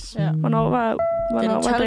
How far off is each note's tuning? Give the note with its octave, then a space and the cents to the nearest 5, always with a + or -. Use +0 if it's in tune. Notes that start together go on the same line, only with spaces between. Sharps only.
D#3 +10
E5 +25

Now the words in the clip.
præcis. Ja. Hvornår var, hvornår Den var 12.